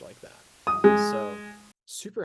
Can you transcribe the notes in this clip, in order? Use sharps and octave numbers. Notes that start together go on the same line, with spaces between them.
D#6
G#3